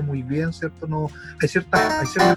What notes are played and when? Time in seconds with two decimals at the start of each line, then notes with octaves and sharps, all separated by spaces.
1.75 A2 A3 D#4 F#4
1.90 D#4
2.05 D6
2.19 D3 F3 G3 A3 C4 F#4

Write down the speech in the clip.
muy bien, ¿cierto? No, hay, ciertas, hay ciertas